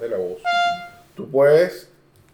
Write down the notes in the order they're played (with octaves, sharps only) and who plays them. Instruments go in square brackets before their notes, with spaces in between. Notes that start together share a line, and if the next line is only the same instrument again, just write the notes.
[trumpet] F5